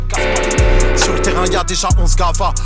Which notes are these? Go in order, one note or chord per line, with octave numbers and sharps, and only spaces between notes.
F4 F#4 A4 C5 D5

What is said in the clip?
Casse pas les couilles. Sur le terrain, y a déjà 11 gavas.